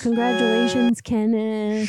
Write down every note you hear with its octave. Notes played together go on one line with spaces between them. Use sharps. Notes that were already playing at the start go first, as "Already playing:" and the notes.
F#3 G#5